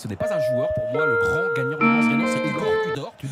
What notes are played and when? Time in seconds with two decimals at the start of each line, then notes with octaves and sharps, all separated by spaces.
0.20 D#5
0.94 A#4 F6
1.81 A#3 D#4 E6 D7
2.21 C5
2.64 A4